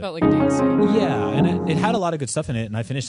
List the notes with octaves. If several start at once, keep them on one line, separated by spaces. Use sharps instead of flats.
F2 C#3 G#3 D#4
C#4
C4
G#3
F#2 F3 G#3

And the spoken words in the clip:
Felt like a DLC. Yeah, and it, it had a lot of good stuff in it, and I finished